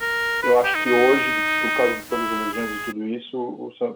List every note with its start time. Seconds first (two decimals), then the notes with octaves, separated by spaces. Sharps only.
0.01 A#4
0.43 B4
0.64 G4
0.75 D#4
0.86 D#4
2.11 E4
2.54 G#4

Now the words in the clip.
eu acho que hoje, por causa de todas as lesões e tudo isso, o São